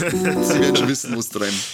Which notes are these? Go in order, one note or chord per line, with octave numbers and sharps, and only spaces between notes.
F#3
B3 D4 F4
F#3